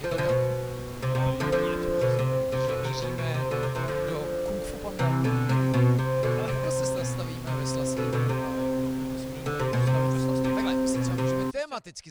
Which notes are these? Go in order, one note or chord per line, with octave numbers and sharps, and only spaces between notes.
F3
E3
D3 F3
B2
C3
C3
D3 F3
D3 F3
B2 D3
C3
C3
B2 D3
C3
B2
B2
C3
B2 D3
C3
C3 E3
D3 F3
C3 E3
B2 D3
C3
B2
C3
B2 D3
C3
B2
C3
B2 D3
B2 D3
C3
D3
C3
B2
C3
C3
B2
C3